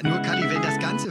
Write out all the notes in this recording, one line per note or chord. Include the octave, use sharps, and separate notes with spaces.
C#3 G#3 B3 E4 F#5
F#5
E5
G#4
A4
B4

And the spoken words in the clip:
nur Kali, wenn das ganze